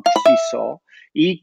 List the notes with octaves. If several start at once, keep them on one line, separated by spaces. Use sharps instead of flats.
F5
B5
E5